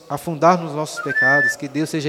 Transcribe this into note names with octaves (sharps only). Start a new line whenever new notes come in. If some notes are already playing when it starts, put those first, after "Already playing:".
F6
D#6
G6
A6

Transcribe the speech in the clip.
afundar nos nossos pecados, que Deus seja